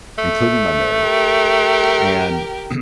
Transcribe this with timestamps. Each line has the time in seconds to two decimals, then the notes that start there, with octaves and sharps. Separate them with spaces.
0.18 A3
1.02 G4 A#4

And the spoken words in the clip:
including my marriage. And